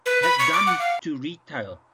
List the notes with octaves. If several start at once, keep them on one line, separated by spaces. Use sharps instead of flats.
B4
B5
C#6
D6
F#5
F5